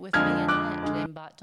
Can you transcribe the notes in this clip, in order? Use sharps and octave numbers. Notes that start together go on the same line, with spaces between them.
F2 D3 F3 G#3 D4 F6 G#6
D6 F#6
D3 G#3